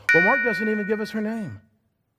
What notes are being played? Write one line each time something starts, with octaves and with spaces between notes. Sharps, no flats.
F#6 A#6 D7